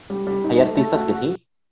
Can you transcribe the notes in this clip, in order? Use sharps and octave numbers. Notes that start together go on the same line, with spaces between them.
G3
G3
D#4
A3
A3
F#4
F#4